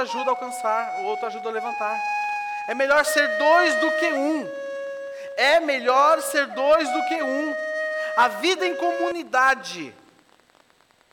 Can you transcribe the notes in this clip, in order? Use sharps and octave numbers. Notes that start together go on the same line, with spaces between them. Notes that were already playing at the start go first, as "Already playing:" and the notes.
A#5
G#5
F#5
F#5
G#5
D#5
F#5
D#5
C#5
D#5
C#5
F#5
D#5
F#5
D#5
D#5
C#5